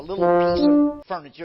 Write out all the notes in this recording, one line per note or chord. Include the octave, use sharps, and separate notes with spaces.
F3
D4